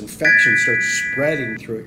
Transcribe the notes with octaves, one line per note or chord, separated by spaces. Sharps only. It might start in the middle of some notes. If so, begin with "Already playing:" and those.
F#6 G#6 A6 B6 D7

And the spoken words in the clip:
infection starts spreading throughout